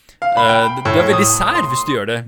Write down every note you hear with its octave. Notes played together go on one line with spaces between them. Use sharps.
F5
B5
G5
A2
D#6
C6